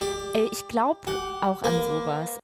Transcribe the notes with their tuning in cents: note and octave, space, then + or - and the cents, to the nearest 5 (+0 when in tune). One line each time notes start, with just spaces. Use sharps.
G4 +20 D5 +0
G4 -20 F#5 +15
A#3 +15 B4 +45